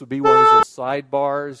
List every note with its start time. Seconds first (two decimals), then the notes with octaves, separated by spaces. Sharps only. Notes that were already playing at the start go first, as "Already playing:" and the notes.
0.25 A4